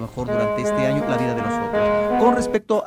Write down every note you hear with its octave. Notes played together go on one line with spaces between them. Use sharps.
G#3
G#3
A#3
A#3
G#3
B3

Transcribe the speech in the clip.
mejor durante este año, La vida de los otros. Con respecto